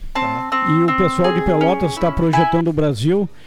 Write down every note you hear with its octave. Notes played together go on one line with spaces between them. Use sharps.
C4 A5
C4
C4
G#4
C#4
E4
E4 G#5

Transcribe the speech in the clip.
Tá. E o pessoal de Pelotas está projetando o Brasil